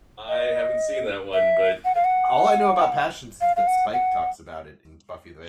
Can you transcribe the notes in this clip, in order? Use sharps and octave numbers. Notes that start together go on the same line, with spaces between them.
D#5
E5
F#5
F5
F#5
F5
F5
F#5
F#5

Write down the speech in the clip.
I haven't seen that one, but All I know about Passions is that Spike talks about it in Buffy the Vampire